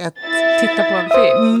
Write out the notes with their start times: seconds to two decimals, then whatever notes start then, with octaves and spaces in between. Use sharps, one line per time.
0.22 E4 E5 A6
1.11 C5 E5 D#6